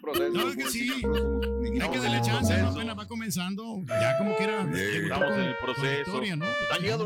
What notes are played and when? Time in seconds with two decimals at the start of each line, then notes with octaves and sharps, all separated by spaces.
0.15 F4
1.02 C2 G#3 A#4
1.90 B2
2.06 A#2 G#5
2.42 F#2 G3 A3 E5
3.91 E5
4.25 A4
5.21 A#4 C#5
6.42 D5